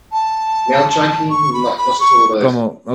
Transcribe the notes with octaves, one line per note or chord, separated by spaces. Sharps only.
A5
C#6
B5
B5
C#6